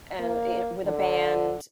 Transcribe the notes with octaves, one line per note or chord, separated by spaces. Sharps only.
A#3
D3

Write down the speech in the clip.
and it, with a band